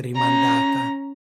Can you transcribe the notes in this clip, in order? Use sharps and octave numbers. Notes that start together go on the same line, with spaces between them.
C#4 A#5